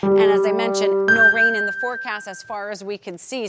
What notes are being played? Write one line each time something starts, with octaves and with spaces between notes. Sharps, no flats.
G3
G6